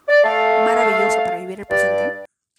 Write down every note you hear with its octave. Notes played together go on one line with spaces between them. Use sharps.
D5
A3 A4 F5
G2 D5